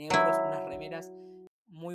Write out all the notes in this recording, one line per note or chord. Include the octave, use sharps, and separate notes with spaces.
F#3 E4